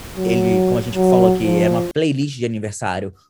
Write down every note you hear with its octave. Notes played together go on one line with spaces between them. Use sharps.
F#3
F#3
F3